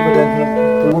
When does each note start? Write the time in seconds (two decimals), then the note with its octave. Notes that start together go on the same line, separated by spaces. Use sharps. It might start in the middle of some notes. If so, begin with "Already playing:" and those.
Already playing: A3
0.09 A4
0.14 G4
0.35 A4
0.56 B4